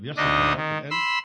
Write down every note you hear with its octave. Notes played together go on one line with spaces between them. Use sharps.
D2 D4 D#4 D#5
D#3
B5 C6 E6